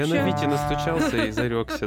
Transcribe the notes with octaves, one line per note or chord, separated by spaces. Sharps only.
G#2 D3